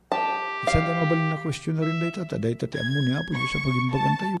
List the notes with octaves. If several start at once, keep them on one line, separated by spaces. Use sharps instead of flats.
G4 A5
F5
E5
G#6
C#6
A5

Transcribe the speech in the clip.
At saan tayo mabalin na question na rin dayta, taday tati amu ni Apo Diyos sa pagimbagan tayo,